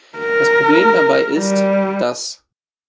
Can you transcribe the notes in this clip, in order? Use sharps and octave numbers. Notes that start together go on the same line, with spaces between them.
A#4
G3